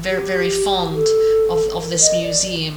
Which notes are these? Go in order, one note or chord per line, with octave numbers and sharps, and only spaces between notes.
G4
A4
A#4
D#5
D5